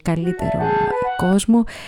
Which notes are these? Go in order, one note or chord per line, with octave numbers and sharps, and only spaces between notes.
F#4
D5 E5 A5
G#4 F#5 A5 G6
B4 A5
F#5